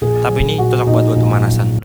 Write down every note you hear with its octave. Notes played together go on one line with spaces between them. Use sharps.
A#1 G#4
F#3
A#2 F#4
A#1 D#4
A#1
F#3